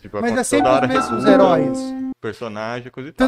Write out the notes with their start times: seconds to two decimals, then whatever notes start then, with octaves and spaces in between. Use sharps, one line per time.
0.60 F#5
0.95 E6
1.28 C4